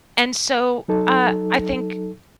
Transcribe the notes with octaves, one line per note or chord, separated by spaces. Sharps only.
F#3 D#4 A4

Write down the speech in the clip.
and so uh, I think,